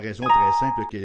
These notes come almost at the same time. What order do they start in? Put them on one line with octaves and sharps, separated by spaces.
G#5 D#6 A#5